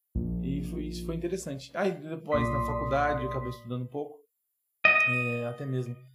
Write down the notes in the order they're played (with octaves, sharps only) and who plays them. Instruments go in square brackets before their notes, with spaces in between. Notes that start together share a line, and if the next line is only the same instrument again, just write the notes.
[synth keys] A#1
[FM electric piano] B1 A#2 D5 C6 D#6 B6
[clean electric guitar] D#5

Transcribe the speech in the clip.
E foi- isso foi interessante. Aí depois, na faculdade, eu acabei estudando um pouco. É, até mesmo